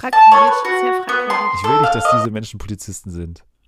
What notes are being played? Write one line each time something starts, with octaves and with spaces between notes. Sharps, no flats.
A5
C#5
B4
F#4
B3
C6
A4
F5
D#5